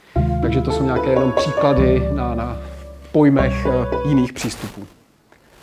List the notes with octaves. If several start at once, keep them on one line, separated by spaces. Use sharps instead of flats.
D2 C3 D#3 G#3 F4
E4
A4
B4
C#5
C#5
D5
C#2 C#3 E3 G3
C2 B2 G3 C#5
B4
B4